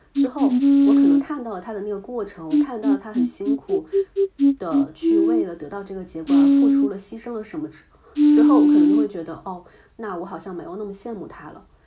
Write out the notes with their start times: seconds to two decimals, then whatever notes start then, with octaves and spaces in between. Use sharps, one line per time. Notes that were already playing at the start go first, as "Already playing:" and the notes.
0.16 C#4
0.39 C#4
0.50 B3
0.60 C#4
2.51 D4
2.83 C#4
3.14 B3
3.46 C#4
3.69 G4
3.93 G4
4.16 G4
4.39 C#4
4.71 C#4
5.03 E4
6.28 C#4
8.17 D4